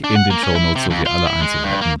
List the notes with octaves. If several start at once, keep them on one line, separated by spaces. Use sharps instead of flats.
D4
F#5
A#3
C#4
E4
C3
F2
F4
E4
G#3
G2
A#3